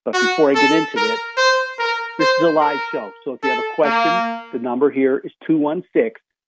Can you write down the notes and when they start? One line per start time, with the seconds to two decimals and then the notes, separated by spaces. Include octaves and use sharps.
0.14 F#4
0.55 A4
0.97 A#4
1.38 C5
1.79 A#4
2.20 C5
2.61 A#4
3.43 A4
3.85 A#3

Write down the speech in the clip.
But before I get into that, this is a live show. So if you have a question, the number here is 216